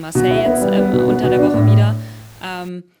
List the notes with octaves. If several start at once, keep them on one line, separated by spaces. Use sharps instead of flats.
B2
E4
B3
G3
B3
B2
B3
B2
D4
A2